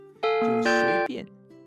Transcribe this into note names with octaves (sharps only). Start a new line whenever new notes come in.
A4 F5 G#5
A#3
F4 A4 D5 G5 G6
G5